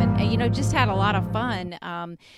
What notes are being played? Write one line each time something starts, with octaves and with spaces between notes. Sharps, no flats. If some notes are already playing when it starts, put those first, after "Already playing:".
Already playing: A1 G2 E3 G3 A#3
A1 G#2 F3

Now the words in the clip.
And, and, you know, just had a lot of fun um,